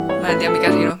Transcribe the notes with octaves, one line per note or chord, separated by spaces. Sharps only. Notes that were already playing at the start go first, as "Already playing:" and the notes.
Already playing: G2 E3 G3 F#5
C#5
A1 B4
A4
A2 F#3 D4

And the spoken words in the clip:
Mä en tiedä, mikä siinä on.